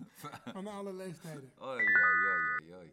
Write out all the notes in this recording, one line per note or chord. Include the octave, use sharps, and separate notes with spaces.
B6
A6
F#6
D#6